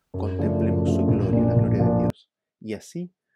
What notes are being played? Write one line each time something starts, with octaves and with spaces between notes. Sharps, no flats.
F#2
C#3 F3 A3 D4
F#2
C#3 F3 A3 D4
A#1
A#2 F3 A#3 D4
A#1
A#2 F3 A#3 D4